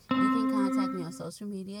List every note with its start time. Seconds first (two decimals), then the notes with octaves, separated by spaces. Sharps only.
0.11 C4